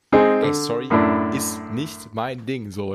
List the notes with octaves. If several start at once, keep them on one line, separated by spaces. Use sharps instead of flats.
G#3 C4 D#4 G#4
D3
F#2 A2 D4 E4